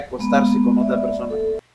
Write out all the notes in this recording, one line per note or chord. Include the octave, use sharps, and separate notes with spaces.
G#3 A#3 B3
D5 E5
A4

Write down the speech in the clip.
acostarse con otra persona.